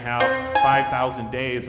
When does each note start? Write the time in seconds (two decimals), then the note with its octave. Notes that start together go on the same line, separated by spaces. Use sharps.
0.20 C4
0.55 G#5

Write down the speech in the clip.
have 5,000 days